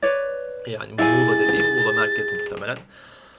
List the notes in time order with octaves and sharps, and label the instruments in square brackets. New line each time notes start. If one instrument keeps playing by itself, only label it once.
[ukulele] B4 C#5 D5
[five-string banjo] G3 E4 [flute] G#4 [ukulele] F5 G#5 [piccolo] A6